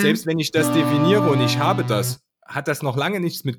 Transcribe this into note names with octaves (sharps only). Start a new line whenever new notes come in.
B2 D4